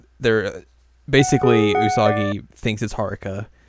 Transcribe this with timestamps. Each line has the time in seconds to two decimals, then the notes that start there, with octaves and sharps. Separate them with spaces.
1.19 F#5
1.43 G#4
1.75 F#5
2.06 D5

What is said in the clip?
They're basically Usagi thinks it's Haruka,